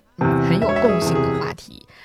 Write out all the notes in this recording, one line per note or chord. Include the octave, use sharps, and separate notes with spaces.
E2 C3
E1 E5
C#5
E5
G#4
E2
C3
G#4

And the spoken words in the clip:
嗯，很有共性的话题，